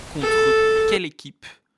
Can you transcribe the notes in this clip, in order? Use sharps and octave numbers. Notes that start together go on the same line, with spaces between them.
A4